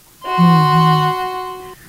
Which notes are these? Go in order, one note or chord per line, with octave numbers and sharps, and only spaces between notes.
F#4 C6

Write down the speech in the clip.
うん